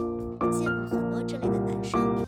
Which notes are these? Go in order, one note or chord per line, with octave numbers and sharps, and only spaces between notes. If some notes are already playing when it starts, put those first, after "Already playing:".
Already playing: A#1 A#2 F3 A#3 D6
A#1 A#2 F3 A#3 D6
F6
A#1 A#2 F3 A#3
C2 A#2 G3 A#3
C2 A#2 G3 A#3 D6